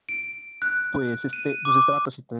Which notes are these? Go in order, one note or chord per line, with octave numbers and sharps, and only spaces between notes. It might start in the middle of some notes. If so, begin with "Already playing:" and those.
D7
F#6
D#7
D6